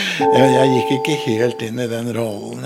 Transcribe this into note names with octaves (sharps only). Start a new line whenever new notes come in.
C#4 A4 G5 A5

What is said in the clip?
jeg, jeg gikk ikke helt inn i den rollen.